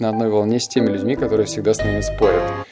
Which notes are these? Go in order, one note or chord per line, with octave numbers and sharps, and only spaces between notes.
G5
C4 B4 D5
D#3 E4 D5
G1 D#5
F3 C#4 G#4 C6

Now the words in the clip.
на одной волне с теми людьми, которые всегда с нами спорят.